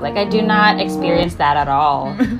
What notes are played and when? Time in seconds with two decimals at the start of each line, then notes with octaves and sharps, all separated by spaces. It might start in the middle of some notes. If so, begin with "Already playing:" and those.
Already playing: A#3
0.27 D#3 F#3
0.63 D#3
0.98 C#4